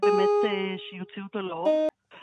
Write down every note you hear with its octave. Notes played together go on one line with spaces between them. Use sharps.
G#4
D#4